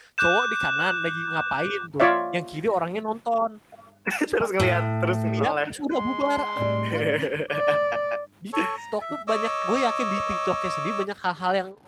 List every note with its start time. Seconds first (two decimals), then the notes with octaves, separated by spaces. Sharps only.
0.18 D6 F#6 G6 E7
2.00 F4 C#5 D5 E5
4.60 A2
5.91 G#3 C6
6.56 A2 G3 C4 D4
7.52 D5
8.53 A4 C#5
8.78 A#5
9.01 E5
9.28 C#5 D#5 D6 E6